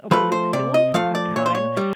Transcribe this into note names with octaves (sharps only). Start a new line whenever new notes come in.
F3 A3 B4
C5
C3 D5
D#5
F3 A3 F5
D5
A#2 C#5
C5
C#5
G3